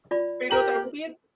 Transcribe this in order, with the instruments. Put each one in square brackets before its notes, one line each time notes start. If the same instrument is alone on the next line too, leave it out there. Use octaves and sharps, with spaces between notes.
[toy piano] F4 D5 B5
[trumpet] G4 [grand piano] A#4 A#5 F#7